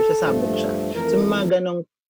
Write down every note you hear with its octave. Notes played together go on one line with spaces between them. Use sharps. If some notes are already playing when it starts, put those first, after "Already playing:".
Already playing: A4
G2 F3 A3
F2 E3 A3 A#4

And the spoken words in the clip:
sasabog siya. So may mga ganong